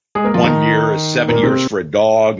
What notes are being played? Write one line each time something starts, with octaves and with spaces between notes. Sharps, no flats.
G#3 G#4
A#3 A#4
F3 F4
D#3 D#4
A#2 A#3
C3 C4